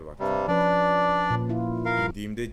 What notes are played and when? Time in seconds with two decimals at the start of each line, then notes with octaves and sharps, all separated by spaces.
0.20 G2 C3 G3
0.48 F3 C#4 D4 B4 D5
1.30 A#2
1.49 E4 F4
1.85 A#4 F5